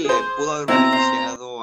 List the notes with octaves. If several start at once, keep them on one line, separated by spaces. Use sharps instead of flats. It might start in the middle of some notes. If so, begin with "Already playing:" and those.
G#4 C5
B2 C4 E4 A#5
C5